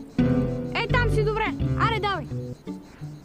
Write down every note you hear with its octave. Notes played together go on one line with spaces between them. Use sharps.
E1 E2 C3 B3
G1 G2 D3
D2 C3
B2